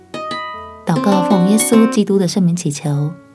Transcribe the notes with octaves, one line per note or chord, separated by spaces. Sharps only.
D#5
B5
C4
D4
F#4
C#6
C4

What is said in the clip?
祷告奉耶稣基督的圣名祈求，